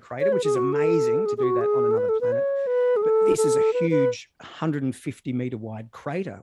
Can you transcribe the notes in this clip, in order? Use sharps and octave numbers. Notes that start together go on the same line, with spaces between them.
C#5
B4
G#4
F#4
A4
G#4
G#4
F#4
G#4
A4
B4
A4
B4
C#5
B4
G#4
A4
A4
B4
B4